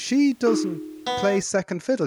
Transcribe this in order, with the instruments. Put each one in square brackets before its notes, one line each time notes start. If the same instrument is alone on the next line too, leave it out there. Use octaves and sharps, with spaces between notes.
[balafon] D#4 F4 G#4
[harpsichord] B3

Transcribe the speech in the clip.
She doesn't play second fiddle.